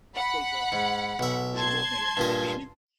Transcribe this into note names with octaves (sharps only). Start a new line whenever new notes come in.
F#5 B5
G#2
B1 E5
A5 C6 G#6
G2 A#2 D#5